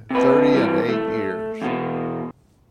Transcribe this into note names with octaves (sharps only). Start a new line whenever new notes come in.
C3 B4
E3 G3
A3
E2 B2